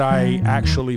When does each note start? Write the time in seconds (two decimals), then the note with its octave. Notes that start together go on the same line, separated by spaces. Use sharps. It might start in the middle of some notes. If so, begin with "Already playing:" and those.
0.11 F#3
0.41 A2
0.63 D#2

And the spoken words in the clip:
i actually